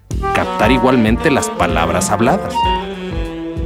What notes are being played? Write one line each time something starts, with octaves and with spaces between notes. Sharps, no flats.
G4
F#3
A#3
F3
A#5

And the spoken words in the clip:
captar igualmente las palabras habladas?